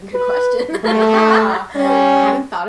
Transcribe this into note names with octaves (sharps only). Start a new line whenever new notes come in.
B4
A3
G3 C#4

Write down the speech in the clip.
good question. Yeah. I hadn't thought